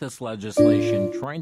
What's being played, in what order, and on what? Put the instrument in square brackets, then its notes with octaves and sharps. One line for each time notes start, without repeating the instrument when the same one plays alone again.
[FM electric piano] A2 D4 D5 [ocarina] F4